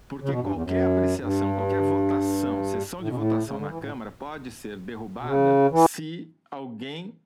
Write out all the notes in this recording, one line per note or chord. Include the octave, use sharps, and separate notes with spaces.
C#3
B2
G2
E2
F#2
G2
A2
B2
A2
C#3
D3
E3
A2
B2
C#3
E3